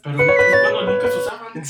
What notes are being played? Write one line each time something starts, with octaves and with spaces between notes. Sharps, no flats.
B4 C#7
C#5
B4 B6
C#5 A6
B4
B4